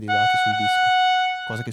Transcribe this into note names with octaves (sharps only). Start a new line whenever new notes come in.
F#5
F#5